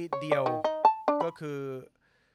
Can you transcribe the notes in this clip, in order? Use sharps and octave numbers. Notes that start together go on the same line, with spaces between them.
C#5
D5
D#3
D#4
A5
D4
B5